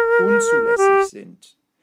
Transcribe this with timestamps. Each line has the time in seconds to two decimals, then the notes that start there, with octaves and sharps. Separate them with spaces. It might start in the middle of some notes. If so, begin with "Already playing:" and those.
Already playing: A#4
0.77 G4